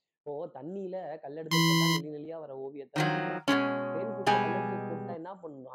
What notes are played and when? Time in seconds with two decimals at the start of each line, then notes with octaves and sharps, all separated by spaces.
1.51 E3 B5 C6
2.96 D#3 F3 F#3
3.48 B2 D3 G#3 C#4
4.26 B2 G3 G#3 G#5